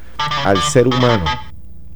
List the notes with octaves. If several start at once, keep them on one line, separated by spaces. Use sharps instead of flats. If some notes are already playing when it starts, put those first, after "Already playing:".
D3
D3
C#3
D3
C#3
B2
A2
B2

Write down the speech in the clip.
al ser humano